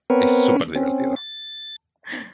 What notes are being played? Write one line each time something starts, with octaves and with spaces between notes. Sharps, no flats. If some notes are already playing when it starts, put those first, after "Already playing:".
B3 C4 A#4 B4 C#5
C4 C#4
A6